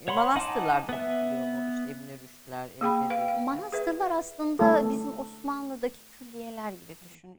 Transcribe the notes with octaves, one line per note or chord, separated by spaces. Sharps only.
C#5 F#5 B5 C6
D#4 F#5 G#5 A5 D6
B3 E5
A#3 G#4 G5 B5
B4 F5 G5
F5
G#4 B4 E5
A3 A4